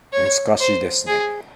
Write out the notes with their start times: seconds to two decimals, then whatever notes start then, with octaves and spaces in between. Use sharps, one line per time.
0.13 C#5
0.60 C5
1.07 G#4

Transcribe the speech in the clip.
難しいですね。